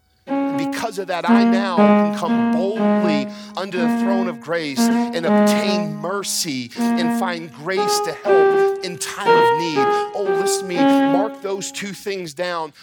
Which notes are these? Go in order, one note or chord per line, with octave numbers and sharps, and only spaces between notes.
C#4
A#3
G#3
A#3
G#3
A#3
A#3
G#3
A#3
G#4
G4
A#4
G#4
G4
C#4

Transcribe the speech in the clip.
And because of that, I now can come boldly under the throne of grace and obtain mercy and find grace to help in time of need. Oh, listen to me, mark those two things down.